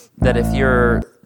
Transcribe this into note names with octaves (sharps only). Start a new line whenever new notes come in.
A1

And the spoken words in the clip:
that if you're,